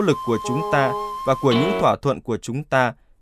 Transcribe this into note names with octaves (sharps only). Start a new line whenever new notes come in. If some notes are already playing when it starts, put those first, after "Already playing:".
C6
G#3
F#2 F#3 E4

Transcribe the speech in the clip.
lực của chúng ta và của những thỏa thuận của chúng ta,